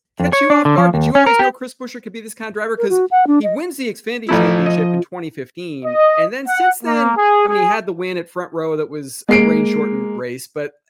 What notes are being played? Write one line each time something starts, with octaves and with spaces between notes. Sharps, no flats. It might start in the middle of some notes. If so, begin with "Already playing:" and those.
F2
C#5
D4
D3
F3
D#2
C#4
A#4
G4
A#4
F#4
F#5
D4
D#5
A1 F3 A3 E4
D#5
D#5
F#5
A#3
G#4
G#4
G#3 A#3 C7 D7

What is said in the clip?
catch you off guard? Did you always know Chris Buescher could be this kind of driver? Because he wins the Xfinity Championship in 2015. And then since then, I mean, he had the win at front row that was a rain shortened race, but